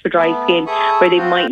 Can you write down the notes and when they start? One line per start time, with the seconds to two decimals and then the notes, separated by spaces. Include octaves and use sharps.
0.15 A3 B3
0.67 G#4 A4 E5 B5 C#6 D#6
1.17 C4 F4 F#4 C5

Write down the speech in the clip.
for dry skin, where they might